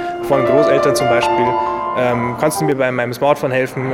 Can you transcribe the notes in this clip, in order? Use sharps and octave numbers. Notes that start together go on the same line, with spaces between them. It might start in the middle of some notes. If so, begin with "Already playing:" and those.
Already playing: F4 F5
D5
E5
D5
D5
F5
A5
B5
C6
B5
G4 G5